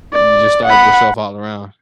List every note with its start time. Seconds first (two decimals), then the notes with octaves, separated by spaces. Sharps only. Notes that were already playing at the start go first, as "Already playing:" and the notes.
0.13 D5
0.65 F#5 B5